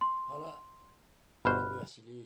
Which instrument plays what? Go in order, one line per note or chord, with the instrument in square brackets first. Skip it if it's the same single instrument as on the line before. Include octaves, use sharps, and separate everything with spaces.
[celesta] C6
[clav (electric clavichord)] G1 B2 C5 [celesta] B5 F6 F#6